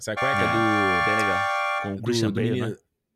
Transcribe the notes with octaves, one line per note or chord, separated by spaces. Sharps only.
D5 F5 G5 C#6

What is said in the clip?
Sabe qual é? Que é, É. do. Bem legal. Com o do- Christian do Bale, menino- né?